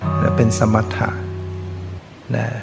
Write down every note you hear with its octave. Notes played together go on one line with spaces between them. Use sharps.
F#2 D#3 D#6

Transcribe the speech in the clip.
เป็นสมถะนะ